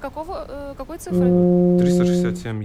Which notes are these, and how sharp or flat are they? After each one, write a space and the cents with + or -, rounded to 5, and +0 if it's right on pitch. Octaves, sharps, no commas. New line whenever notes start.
F3 +30